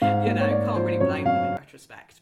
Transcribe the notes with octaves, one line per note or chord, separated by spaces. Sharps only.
G#2 F5
A#3
C#5
A#3 D5
F3 C5
F#2 C#5
F#2 F5